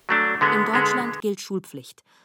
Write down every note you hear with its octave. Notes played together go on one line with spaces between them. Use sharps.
F#3 A3 D4
D3 G#3 B3
D3 G#3 B3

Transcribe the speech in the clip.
In Deutschland gilt Schulpflicht